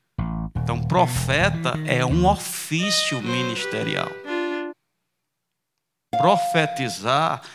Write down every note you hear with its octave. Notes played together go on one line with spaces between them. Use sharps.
A1
D#1
B2
E1
D#1
E3
D#3
D#2
D#5
F#3 C5
G4 B4
D4 F4
F5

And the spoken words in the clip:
Então, profeta é um ofício ministerial. Profetizar